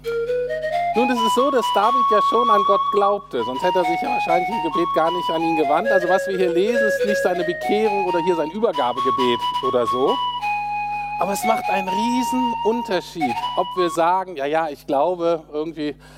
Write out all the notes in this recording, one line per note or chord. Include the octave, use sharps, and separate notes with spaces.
A#4
B4
D#5
D#5
F5
G#5
B5
C#6
B5
C#6
B5
B5
A#5
F#5
G#5
F#5
A#5
C#6
B5
G#5
F5
C#5
D#5
C#5
A#4
B4
B4
C#5
B4
C#5
F5
D#5
F#5
G#5
A#5
B5
C#6
B5
B5
B5
C#6
C#6
B5
G#5
F#5
G#5
A#5
F#5
G#5
A#5
B5
C#6